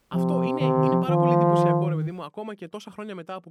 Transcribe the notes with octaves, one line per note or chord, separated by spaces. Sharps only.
C3 F3
C3 D#3
D#3
F3
D#3 F3